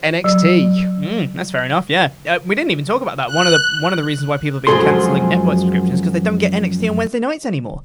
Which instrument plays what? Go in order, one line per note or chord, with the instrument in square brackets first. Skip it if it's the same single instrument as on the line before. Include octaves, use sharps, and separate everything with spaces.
[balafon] F#3
[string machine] F#6
[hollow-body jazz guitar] F#2 F3 G#3 G#4 A4 C6